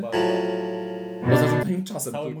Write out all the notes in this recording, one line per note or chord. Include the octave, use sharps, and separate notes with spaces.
A2 F3 F#3
B2 D4